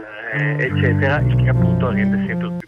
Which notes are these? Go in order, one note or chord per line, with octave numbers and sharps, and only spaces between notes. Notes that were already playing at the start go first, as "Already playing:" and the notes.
D3
G2 D3
B1
F#2 F3
G3
F3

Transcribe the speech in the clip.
eh, eccetera, il che appunto rende sempre più